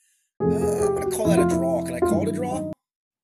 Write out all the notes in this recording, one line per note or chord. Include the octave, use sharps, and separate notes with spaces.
F2 C3 F3 A3 G#4
G#4
G#4
G4
G4
F#4
F2 C3 F3 A3 E4
F4
E4
F4
G2 D#3 F#3 A3 E4
D#4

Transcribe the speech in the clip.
Uh, I'm going to call that a draw. Can I call it a draw?